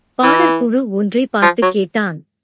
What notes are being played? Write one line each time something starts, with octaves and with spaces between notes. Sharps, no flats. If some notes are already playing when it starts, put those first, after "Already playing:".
E3
F3
F#3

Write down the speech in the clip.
பாணர் குழு ஒன்றை பார்த்து கேட்டான்